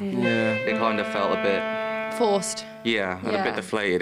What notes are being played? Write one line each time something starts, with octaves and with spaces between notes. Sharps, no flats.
C5
A3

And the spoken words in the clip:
Yeah. It kind of felt a bit, Forced. yeah, and a bit deflated.